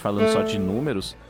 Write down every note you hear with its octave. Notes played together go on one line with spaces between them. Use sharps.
A3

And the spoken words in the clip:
falando só de números.